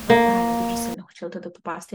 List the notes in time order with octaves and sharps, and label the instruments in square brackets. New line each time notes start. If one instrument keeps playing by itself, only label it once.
[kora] A#3